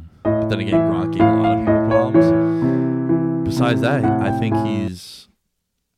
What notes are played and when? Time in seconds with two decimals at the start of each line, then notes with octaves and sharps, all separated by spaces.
0.25 A2 D#5
0.72 E3 E5
1.19 A2 F5
1.44 F5
1.67 A2 D#5
1.91 C#5
2.14 E3 C#5
2.62 C3
3.09 E3
3.57 C3
4.03 A2 F#5
4.27 G5
4.51 A2 G#5